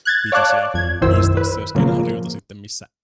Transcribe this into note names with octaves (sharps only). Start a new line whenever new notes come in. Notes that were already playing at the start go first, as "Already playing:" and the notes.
F#6 G#6 A6
C#5 D5 F5 A5 D6 F#6
F2 G#6
B1 F#2 D#3 E4 C5 E6
B4
A#2 C#3 F3 A#3